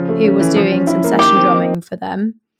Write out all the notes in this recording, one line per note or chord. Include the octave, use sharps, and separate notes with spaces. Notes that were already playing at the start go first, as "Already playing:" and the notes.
Already playing: C#3 F3
A3
C#4
E3
F3
C#4
E4
A#3
D#3 G4
C4
D#4